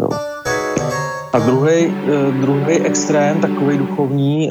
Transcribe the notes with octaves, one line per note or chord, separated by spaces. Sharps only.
D4
G#3 D#4 F#4 B4 C#5 E5
D#2 B2 D3
C5 C#5 A#5
D3 D#3 G#3
D3 F#3 G3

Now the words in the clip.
Jo. A druhý, eh, druhý extrém, takový duchovní,